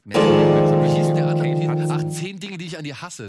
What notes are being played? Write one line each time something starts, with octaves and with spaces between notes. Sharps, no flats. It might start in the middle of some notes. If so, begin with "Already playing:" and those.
D#3 F3 G#3 A4 D5